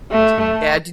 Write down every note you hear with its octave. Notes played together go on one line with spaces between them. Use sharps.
A3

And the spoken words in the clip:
eller sådan? Ja, de